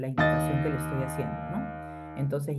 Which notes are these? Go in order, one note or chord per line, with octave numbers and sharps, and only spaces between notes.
D#2 D#5 A6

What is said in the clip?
la indicación que le estoy haciendo, ¿no? Entonces